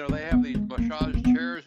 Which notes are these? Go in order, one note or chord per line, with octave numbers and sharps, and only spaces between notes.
C#4
B3
G#3
A#3
C#4
A#3
B3